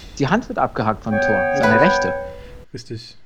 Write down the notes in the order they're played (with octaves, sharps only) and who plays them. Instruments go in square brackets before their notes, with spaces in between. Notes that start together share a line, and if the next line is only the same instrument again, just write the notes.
[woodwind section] B3 C#5 G5
[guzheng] B4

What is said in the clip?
Die Hand wird abgehackt von Thor. Seine rechte. Richtig.